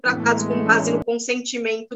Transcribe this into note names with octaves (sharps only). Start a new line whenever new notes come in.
A2 E3 B3
A3
G#3
A3
A2 E3 C#4
D4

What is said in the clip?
tratados com base no consentimento